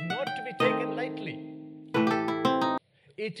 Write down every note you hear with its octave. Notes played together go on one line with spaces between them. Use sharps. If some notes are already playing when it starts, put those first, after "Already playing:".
Already playing: D#3 E5
F#5
G5
D#3 A3 C4 D#5
A2 E3 A3 B4
G4 A4
E4
C4
D#4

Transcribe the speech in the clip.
not to be taken lightly. It